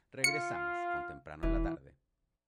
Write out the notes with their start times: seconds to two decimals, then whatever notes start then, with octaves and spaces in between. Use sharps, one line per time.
0.24 F4 F5 C#7
1.43 E1 E3